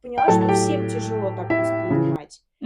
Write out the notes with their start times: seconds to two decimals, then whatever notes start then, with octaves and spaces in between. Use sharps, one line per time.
0.18 G5
0.28 A2 F#3 A4 A5
0.41 A5
0.49 G4 G5
1.50 E4 E5
1.90 C#3 E3